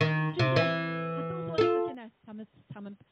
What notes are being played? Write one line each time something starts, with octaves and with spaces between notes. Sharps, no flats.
D#3
C3
E3
F4 A4